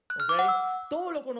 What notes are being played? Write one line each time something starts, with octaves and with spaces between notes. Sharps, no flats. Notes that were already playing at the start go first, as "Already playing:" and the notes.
F#6
F6
D6
F#5
E6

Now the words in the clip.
¿Ok? Todo lo,